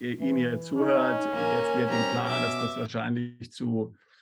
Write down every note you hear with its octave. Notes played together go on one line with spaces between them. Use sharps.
E3
C#4 D#4
D#2 A#3 A#4 G#5
G2 C4 G4 A#4 A#5
B2 E5 D6